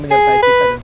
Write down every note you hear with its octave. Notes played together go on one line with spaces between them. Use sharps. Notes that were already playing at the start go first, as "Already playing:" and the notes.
G#4
B4